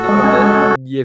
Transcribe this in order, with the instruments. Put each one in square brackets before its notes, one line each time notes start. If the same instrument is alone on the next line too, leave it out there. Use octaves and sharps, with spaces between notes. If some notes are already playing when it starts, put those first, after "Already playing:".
Already playing: [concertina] F#4 A4
[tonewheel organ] G#3
C#4
G#3
C#4